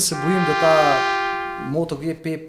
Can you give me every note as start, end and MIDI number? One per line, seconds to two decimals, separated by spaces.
0.14 1.72 65
0.14 1.72 67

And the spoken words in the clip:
se bojim, da ta MotoGP